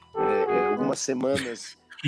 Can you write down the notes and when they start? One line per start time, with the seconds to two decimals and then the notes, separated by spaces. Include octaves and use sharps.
0.16 D#3 G3 B3 G4 A4
0.46 C#3 F3 G#3 B3 F#4 G#4
0.77 D#3 G#3 B3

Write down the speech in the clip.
é, é, algumas semanas